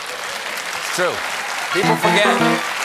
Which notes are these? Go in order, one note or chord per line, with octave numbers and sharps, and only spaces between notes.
C#6 F6 G#6
E3 B3 B6 C7
F3 A3 G#5 A5 A#6 C#7
G3 A#3 G4 G#4 B4 C5
E3 A#3 A#4 C6 D6
D6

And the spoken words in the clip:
It's true. People forget.